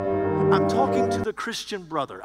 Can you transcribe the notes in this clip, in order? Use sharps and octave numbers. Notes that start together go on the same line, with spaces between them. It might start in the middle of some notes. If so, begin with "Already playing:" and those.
Already playing: G2 G3
D#4
D#3
G3
G2
A#3
G2